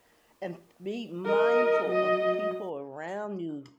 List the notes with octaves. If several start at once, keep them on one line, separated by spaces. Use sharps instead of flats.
A#4 D#5
F#3 D#5